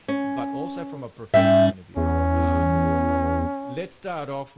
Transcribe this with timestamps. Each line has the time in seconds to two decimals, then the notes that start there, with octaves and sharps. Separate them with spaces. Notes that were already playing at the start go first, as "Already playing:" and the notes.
0.08 C#4
1.34 G#2 G3 C#4 E5 G5
1.97 E2 C#4